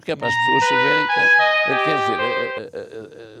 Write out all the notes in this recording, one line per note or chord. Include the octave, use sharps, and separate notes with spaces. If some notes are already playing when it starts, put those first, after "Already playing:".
A#5
B4
G#5
D#5
G4
C5